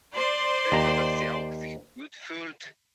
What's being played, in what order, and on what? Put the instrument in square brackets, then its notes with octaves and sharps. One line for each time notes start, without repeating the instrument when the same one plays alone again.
[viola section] C5 D5 C6
[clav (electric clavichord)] D#2 A#5